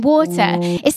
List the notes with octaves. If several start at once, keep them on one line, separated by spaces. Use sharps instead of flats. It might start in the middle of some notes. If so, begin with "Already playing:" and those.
F3